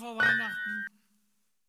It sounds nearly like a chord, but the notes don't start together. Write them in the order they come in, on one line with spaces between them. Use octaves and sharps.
F#6 A#6 G6 A6